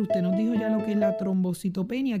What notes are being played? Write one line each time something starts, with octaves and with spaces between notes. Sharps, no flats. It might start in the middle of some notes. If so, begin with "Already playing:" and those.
Already playing: A4
E5
E4
A3
A4
E5